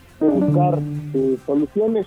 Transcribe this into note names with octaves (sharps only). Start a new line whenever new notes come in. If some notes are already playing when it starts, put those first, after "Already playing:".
D#4
D4
F#3
D4
D3